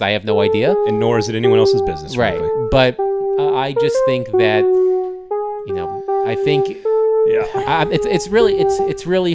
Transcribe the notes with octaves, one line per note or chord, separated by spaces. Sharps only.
A4
G#4
G4
A4
G4
A#4
C5
F#4
F#4
G#4
G4
G4
A4
G4
G#4
G4
G4
G4